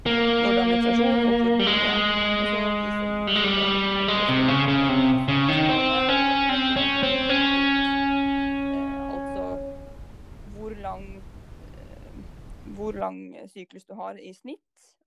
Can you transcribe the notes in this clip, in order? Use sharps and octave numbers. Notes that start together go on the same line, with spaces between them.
A#3
G3
G#3
G3
G#3
G3
G#3
C3
C#3
C#3
C3
C#3
D#3
C4
C#4
C4
C#4
C4
C#4